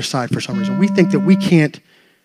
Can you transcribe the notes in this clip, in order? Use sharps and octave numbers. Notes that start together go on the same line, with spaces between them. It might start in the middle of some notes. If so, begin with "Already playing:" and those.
G3